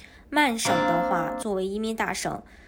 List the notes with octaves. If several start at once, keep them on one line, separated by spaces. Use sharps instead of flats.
A#3 C4 D4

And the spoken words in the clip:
曼省的话，作为移民大省，